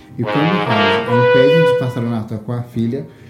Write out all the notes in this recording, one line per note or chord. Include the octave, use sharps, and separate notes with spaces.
G#2
A2 F3 A3 A#3
B4